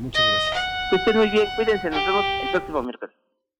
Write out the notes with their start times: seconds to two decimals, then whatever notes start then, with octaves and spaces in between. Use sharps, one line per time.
0.14 D#5
0.54 F#5
1.41 F#5
1.92 G4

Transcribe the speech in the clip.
Muchas gracias. Que estén muy bien, cuídense, nos vemos el próximo miércoles.